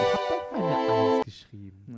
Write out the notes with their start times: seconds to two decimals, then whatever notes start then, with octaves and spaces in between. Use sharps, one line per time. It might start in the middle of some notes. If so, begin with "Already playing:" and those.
Already playing: G4 B4 D5 F#5
0.52 C4 E4 A4